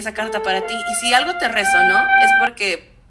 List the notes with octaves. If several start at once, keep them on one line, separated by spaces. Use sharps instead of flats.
A4
F5
G5
G5